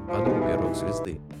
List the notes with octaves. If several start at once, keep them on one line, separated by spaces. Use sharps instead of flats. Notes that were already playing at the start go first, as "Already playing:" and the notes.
Already playing: G2 E3
F3
B2 F3 G3 B3 D#4 G#4
E3
E3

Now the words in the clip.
подругой рок-звезды.